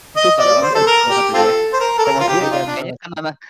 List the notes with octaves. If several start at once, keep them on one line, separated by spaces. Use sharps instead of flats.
D#5
D5
C5
A4
A#4
G4
C4 F4 A4
C5
A#4
A4
A#4
F4
G4
D#4
F4
D4